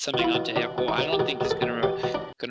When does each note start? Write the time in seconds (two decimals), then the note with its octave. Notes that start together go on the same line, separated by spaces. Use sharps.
0.14 B2
0.19 F4
0.24 E4
0.35 B2
0.56 B2 D4
0.78 B2
0.88 D#4
0.98 B2
1.13 G4
1.19 B2 G#4
1.41 B2 G#4
1.51 A4
1.62 B2
1.83 B2 G4
2.03 B2
2.14 D4